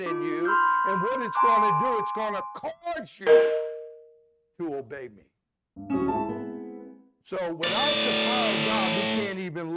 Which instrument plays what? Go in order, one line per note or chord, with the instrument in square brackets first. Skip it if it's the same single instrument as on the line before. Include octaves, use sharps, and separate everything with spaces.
[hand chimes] D#4 F4 D6
B5 C6 E6 F6 G6
G#5 A#5 C6 D6 F#6
[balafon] A#4 D#5
[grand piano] G2
[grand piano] D1 D#6 E7 [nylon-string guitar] C#4 F#4
[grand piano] G#3 C4 E4 [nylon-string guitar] A5
[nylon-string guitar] B3
[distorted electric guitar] A2 D5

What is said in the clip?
in you. And what it's going to do, it's going to cause you to obey me. So without the power of God, we can't even